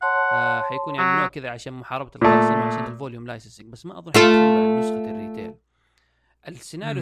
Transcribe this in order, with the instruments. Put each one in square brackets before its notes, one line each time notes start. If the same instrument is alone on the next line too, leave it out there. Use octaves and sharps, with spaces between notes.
[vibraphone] C#5 A5 C6 [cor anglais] F#5
[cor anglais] F#3 [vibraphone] G4
[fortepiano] A#2 A3
[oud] A3 F4 A4